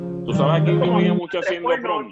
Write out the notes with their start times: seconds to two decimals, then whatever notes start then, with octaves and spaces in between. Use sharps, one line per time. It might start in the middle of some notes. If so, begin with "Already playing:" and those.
Already playing: C#3 F3
0.29 D#3 G3
0.65 F3 G#3